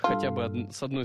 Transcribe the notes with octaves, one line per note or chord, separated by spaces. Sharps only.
G2 F4 A4 F5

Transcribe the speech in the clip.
хотя бы с одной